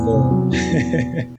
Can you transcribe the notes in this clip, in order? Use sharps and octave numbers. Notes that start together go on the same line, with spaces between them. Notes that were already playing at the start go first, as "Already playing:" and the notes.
Already playing: E2
C3
F#3
E2
E2